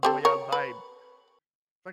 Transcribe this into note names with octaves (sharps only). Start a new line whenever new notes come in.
C4 G4 A4
A#4 C#5
B4